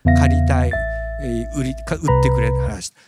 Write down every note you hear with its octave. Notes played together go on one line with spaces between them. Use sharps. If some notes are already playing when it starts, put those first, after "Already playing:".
E2 C#3 B3 E5 F5 A#6
A1 E5 A6
C2 C3 B4 A#5 B5